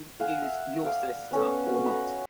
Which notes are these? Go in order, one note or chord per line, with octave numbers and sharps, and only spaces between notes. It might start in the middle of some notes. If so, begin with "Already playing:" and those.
F5 F#5 G#5
E5
D5 F5 D6
B3 C#4 A4
F#4
D#5 A#5 B5